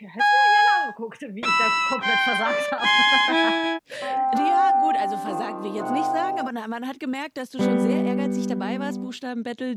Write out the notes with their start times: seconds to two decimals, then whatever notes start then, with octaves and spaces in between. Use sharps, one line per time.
0.21 G#5
1.44 B5 E6
2.02 G5 C6
2.46 D5
2.80 G#5 C6
3.31 E4 G#5
4.02 C4
4.35 D4 G4
5.26 D#3 F3
5.77 C3 G#3 F#5
7.59 G3 B3